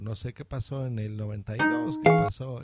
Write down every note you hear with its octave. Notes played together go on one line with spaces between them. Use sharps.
D#4
E3 G#4 F5 C#6